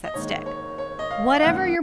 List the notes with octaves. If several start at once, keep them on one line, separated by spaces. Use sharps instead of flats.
D#5
G#1 G#2 D#3 A#3 C#5
C#5
C#5
D#5
F5
F#2 D#3 A#3 F#5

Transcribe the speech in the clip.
that stick. Whatever your